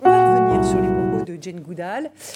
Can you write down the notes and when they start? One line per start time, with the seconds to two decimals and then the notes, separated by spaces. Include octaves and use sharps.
0.05 A#2 F#4 F#5
0.28 F#3
0.51 C2
0.73 F#3
0.97 C2